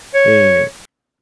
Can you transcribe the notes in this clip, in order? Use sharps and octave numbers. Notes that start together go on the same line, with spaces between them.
C#5